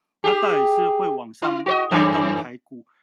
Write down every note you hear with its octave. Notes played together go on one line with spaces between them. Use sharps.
G4 G#4
E4
F#4 B4 D#5
F#2 A2 E3